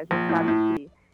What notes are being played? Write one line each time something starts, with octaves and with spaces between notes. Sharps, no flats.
A#1
A2
A2